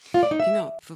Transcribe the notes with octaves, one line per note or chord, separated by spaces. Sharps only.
F4
D5
D#4
E5